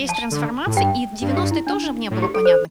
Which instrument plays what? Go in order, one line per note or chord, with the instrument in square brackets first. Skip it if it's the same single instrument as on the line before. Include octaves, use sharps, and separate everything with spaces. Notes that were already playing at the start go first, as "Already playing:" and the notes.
[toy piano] A5
[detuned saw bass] D3
A2
[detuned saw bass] G2 [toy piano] G5
[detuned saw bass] G2
[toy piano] G4
E4
D4
[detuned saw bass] A2
[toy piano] G4
A4
C5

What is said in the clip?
Есть трансформация, и 90-е тоже мне было понятно,